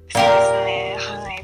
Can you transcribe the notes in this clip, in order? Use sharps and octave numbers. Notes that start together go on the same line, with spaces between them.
A#2 G4 A#4